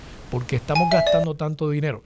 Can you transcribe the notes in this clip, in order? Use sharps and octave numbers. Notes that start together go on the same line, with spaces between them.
G#5
E5
D5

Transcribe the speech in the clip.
porque estamos gastando tanto dinero?